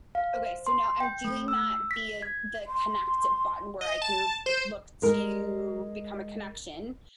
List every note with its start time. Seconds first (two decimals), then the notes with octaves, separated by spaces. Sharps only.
0.15 F5
0.34 C5
0.67 C6
1.00 G5
1.24 A3
1.48 E6
1.91 B6
2.22 G#6
2.67 C6
3.81 D#5
4.02 A5
4.46 C5
5.02 G#3 A#4